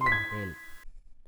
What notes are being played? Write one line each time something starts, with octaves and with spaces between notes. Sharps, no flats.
C6
B6
G#6